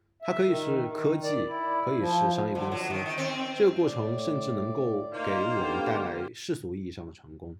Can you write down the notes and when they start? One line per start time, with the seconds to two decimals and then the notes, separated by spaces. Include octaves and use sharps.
0.22 E5
0.47 D#3
0.84 D#3
1.23 D5
1.48 E4
1.99 F3
2.55 D3
2.72 F#3
2.90 D#3
3.06 D#3
3.18 C4
3.83 A2 D5
5.12 A#3 D#4 F4 C5
5.53 D3 B3 G4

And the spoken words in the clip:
它可以是科技，可以是商业公司。这个过程甚至能够给我们带来世俗意义上的成功。